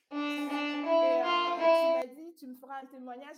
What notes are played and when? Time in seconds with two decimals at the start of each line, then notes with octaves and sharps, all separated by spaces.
0.12 D4
0.49 D4
0.85 E4
1.22 F4
1.59 E4